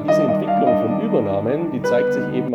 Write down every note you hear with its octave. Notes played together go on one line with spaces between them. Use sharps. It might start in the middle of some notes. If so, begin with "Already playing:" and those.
Already playing: D#3 G3 D4
D#5
D#5
F5
D#5
D3 G3 B3 D#4 B4